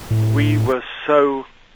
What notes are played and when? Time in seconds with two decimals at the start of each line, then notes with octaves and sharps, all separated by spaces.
0.11 A2